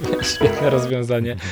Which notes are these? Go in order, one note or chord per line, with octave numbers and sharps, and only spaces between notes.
B3 D#4 F#4
G#6 F#7
C#2 A4 A#4 E5
B4 D#5
A#3 D#5